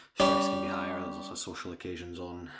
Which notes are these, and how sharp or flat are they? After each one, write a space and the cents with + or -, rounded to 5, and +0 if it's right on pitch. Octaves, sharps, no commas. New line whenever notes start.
G3 -5 C#4 +25